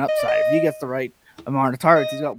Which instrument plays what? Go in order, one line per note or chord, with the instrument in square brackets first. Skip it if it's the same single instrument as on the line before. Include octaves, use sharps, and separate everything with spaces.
[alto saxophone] D#5
D5
D#5
D#5